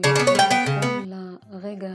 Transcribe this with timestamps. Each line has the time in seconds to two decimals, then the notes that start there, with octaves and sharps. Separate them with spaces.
0.04 C#3 D4
0.16 D4
0.19 B3
0.27 C#5
0.35 G3 G5
0.51 B3 G5
0.66 C#3
0.82 B3